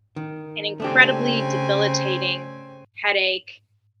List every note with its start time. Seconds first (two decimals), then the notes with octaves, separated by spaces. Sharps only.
0.16 D#3
0.80 C#3 A3 C4 D4 G4 G#5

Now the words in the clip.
an incredibly debilitating headache